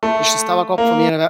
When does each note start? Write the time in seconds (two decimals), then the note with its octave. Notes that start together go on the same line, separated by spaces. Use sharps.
0.03 A3
0.78 A#3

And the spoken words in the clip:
Ist das da, was Gott von mir